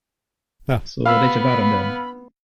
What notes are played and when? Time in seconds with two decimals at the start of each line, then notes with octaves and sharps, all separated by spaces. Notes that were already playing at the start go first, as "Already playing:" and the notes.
1.05 B3 F5 B5 E6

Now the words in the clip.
Ja. Så det er ikke verre enn det. da.